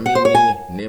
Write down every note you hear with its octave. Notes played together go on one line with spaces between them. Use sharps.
F#5
C5
C#5
G#5